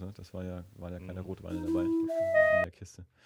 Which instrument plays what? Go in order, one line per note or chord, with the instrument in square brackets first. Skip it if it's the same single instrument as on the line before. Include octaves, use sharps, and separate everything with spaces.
[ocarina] D#4
E4
E5
[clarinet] D#5